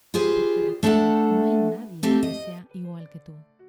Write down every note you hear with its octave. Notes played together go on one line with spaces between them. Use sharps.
F4 G4 G#4 B4 C5
A3 D4 A4 E5 F#5
A3 C4 G4
D#5